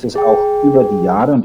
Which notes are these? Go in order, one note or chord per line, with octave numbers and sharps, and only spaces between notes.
G#4 G5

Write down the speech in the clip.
das auch über die Jahre und